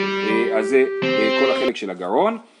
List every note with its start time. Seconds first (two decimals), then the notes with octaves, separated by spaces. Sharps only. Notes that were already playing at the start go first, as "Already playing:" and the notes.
Already playing: G3 G4
1.03 C4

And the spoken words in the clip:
אה, אז זה כל החלק של הגרון.